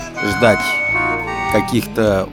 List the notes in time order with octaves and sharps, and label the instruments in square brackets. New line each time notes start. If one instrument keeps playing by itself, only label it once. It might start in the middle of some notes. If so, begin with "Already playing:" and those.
[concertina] F#5 C6 [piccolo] C#7
[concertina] D#4 F4 F#4
G4 A#5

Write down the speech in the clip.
ждать каких-то